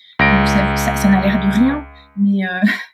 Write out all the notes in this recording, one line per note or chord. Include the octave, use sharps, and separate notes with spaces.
C#2 A#6 D7